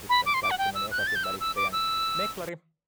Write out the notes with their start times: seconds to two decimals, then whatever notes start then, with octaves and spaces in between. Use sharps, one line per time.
0.09 B5
0.26 D6
0.34 C6
0.43 D6
0.51 F#5
0.58 G5
0.75 E6
0.91 F#6
0.99 G6
1.07 A6
1.15 G6
1.24 E6
1.40 E6
1.56 D6
1.72 E6